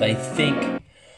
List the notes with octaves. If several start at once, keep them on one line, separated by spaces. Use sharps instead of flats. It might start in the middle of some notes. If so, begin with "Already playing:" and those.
Already playing: C3 D#4 F#4
F#3 A#3 F4
D#4
C#4
C4 D#4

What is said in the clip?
They think